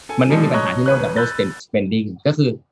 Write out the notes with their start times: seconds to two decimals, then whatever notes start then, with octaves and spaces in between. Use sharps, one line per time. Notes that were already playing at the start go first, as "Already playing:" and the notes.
0.09 A4 G#5
0.30 B2 F3 G3 G#3 A4
0.53 C#5 D#5 A#5 C#6 F#6
0.86 D#1 B4 C#5 F#6
1.16 B5 E6 F#6 G6 A6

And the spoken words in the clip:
มันไม่มีปัญหาที่เรียกว่า double spending ก็คือ